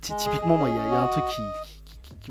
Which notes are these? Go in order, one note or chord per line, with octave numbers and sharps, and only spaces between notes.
G#3
G#4 D#5
G#4
C#4
C#4
F#4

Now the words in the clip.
ty- typiquement, moi, il y, a- il y a un truc qui, qui- qui- qui-